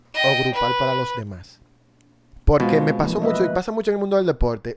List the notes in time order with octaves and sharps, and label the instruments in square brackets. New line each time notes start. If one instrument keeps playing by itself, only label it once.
[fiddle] D#5 G5
B4
[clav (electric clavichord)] B2 [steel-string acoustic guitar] G#3 [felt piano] C4 F4 F#5
[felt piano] A1 [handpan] F3 A#3
[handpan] B4 D#5 E5